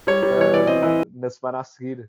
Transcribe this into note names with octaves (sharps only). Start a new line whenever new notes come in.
G3 C#5
G3
E3 C#5
E3 D5
C4 D#5
E3